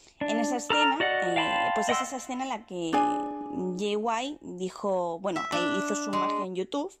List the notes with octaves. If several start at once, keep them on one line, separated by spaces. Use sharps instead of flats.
D4
A4 A#5 F6
F#4 D5 D#5 F#5
F5 G5 A5 B5 C6
D#5 F#5 G5 C6 E6
D4 G#4 D5 G#5
E5
D4
G#3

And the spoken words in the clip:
En esa escena, pues es esa escena en la que JY dijo, bueno, hizo su magia en YouTube,